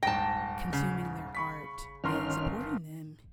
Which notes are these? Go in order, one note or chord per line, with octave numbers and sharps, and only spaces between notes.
D#1 G#2 G5 A5 A#6
C#3
B5 C#6 B6
G1 D#3 C#4 A#4 C6 F6